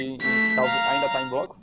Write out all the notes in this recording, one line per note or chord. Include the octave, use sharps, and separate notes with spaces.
A3 B6
F5 A#5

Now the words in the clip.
em, talvez, ainda está em bloco,